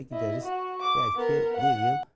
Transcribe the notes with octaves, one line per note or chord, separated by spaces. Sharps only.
E4 D#5
F#4
D6
B3 A#4
F#5